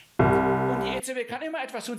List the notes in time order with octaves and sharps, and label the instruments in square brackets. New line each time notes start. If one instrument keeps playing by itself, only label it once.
[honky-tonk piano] C2